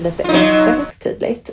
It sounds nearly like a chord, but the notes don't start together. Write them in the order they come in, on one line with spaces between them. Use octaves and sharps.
F4 D#4 F#3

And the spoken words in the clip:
lite extra högtidligt